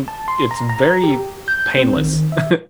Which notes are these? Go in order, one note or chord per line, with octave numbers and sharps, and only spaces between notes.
A5
C6
A#5
A#5
G4
G6
C4
D#3
E5